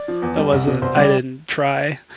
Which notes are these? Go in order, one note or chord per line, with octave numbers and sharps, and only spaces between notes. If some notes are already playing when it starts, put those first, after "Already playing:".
Already playing: D5
F3
E2
G3
C2
B2
C2 C5
G3 D5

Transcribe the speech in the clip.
It wasn't. I didn't try.